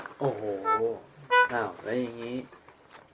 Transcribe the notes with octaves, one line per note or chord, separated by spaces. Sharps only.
A4
B4